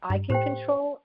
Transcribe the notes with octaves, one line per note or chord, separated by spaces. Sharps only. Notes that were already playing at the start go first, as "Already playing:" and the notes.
G2
A2 G4 C5 G5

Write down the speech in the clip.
I can control